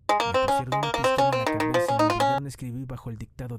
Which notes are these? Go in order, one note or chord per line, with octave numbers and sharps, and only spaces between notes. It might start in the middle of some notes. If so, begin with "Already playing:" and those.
G#3
A#3
C4
C#4
G#3
A#3
A#3
C4
C#4
C4
D#3
D#3
F3
C#4
D#4
F4
C#4